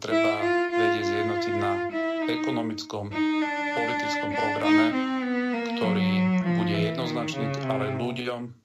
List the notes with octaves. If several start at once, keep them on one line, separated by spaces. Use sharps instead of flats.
E4
F4
F4
F4
E4
D#4
D#4
D4
D4
D#4
C4
B3
A#3
F#3
F3
E3
D#3
C#3
C3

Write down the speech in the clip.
treba vedieť zjednotiť na ekonomickom, politickom programe, ktorý bude jednoznačný, ale ľuďom